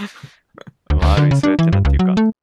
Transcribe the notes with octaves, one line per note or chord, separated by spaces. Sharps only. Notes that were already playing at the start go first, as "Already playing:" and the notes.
D2
D2
D3
C#3
D4
E3
G2
C#2
F#3
A3